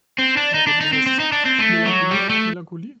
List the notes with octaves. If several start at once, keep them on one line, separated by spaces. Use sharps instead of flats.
C4
D4
D#4
D4
D#4
C4
C4
D#4
D4
C4
A3
F#3
G3
A3